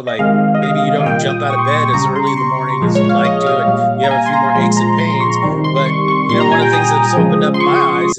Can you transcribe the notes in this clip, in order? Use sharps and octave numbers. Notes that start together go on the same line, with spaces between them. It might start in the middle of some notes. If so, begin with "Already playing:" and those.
D#5
C3 D#3 G#3 F5
D#5
F5
F5
A#2 G3 G5
D#6
C#6
C6
C#6
C#3 G3 A#5
C6
C#6
C6
A#2 F3 G#3
C#5
F5
D#5
F5
A#2 G3
A#5
G#5
C6
A#5
A#2 F3 G#3 C6
A#5
C6
C6
C#6
C3 D#3 G3
C6
C6
C#6
C#6
A#2 G3 C6
A#5
G#5
G5
D#6
C#3 F3 G#3
C6
C#6
C#6